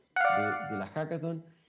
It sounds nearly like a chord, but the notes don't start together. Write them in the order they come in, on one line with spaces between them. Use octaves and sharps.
F#5 F5 D5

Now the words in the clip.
de, la hackathon.